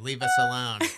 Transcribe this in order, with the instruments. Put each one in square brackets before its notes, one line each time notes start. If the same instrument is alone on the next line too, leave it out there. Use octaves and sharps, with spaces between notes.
[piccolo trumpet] F#5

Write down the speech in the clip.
leave us alone.